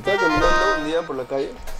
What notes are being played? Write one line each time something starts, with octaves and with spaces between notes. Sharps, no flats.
G4
A#4
F4
D#4